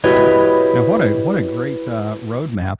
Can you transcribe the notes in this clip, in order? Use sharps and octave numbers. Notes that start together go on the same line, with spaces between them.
E4 F#4 G4 B4 C#5 D#5